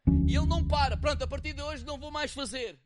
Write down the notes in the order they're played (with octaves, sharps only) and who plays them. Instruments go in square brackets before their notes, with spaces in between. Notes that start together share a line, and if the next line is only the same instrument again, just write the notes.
[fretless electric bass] E1 D2 F3 C#4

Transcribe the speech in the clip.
E ele não para. Pronto, a partir de hoje não vou mais fazer.